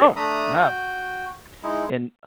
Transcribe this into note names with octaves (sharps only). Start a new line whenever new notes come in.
A3 D4 E5 A#5 B5 D#6
F#4 G5
G#3 D#4 E4